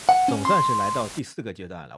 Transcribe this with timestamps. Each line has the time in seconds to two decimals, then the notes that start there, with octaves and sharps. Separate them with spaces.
0.09 F#5
0.28 C#4
0.45 C6